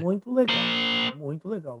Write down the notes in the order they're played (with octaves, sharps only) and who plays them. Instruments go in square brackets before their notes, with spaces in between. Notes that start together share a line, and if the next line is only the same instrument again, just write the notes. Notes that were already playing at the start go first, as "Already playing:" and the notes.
[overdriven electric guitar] A#3 C5